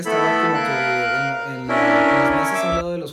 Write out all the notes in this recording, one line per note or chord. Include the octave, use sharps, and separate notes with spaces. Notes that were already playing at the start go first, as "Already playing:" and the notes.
A3 B3 E4 A4 B5
A#4 F5 F#6
C#4 D4 E4 A#4
C#4 C#5
E5 D6